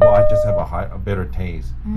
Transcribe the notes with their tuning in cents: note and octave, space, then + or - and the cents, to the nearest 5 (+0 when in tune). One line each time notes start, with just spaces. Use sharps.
D#5 -40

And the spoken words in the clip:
well i just have a high a better taste.